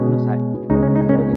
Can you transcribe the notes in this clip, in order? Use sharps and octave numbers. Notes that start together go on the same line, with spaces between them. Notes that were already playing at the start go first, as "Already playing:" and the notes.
Already playing: B2 G#3 C#4
C#2 C#3 G#3 C#4 D#4
C#4
D#4
C#4